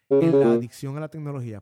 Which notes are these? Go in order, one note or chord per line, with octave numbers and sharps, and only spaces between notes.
C#3
E3
C#3
A#2